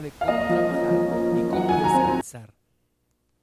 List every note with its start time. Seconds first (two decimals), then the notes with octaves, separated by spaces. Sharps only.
0.21 F5
0.28 A#3 D#5
0.49 F3
0.71 C#4
0.90 F3
1.11 A#3
1.32 F3
1.53 F#3 F#5
1.69 D#3 G#5
1.84 A#5
1.94 C4
2.00 G#5